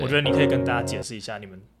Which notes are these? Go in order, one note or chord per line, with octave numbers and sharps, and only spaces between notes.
F#2 C#3 F#3 A#4 C5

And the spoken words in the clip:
我觉得你可以跟大家解释一下，你们